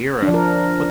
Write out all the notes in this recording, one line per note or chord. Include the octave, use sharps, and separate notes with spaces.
D4
F3
A#4